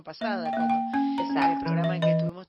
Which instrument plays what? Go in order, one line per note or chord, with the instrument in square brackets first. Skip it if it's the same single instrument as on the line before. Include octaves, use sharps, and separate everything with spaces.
[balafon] A#3 E5
G5
E5
A#3 G5
G5
C#4 G#5
A#5
C#4
G#5
E3
E5
E3 D#5